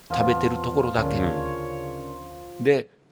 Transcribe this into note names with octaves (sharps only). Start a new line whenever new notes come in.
E2 F3 B3 C4 F4
D2 C#3 C#4 D4 A#4 C#5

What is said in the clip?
食べてるところだけ、で